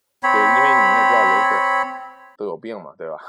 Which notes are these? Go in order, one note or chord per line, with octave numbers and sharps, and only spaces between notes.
C4 C#5 B5